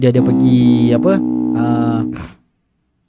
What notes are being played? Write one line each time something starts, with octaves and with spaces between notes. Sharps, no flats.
C2
B1